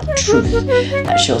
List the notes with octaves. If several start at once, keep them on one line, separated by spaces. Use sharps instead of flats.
D#5
C#5
G#4
A#4
A#4
C#5
B4
C#5
F5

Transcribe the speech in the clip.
the truth that shall